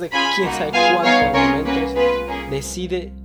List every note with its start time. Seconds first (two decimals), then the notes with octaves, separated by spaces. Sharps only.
0.12 C#4 F4 G#4 G#5 B5
0.44 A#3 D#4 F#4
0.73 B3 F4 G#4 F5 G#5
1.04 B3 D#4 G#4 C#5 F5
1.34 C#4 F4 G#4 A#4 C#5
1.65 A#3 C#4 F#4 B4
1.95 B3 F4 G#4 B4
2.26 A#3 C#4 G#4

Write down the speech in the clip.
de quién sabe cuántos momentos, decide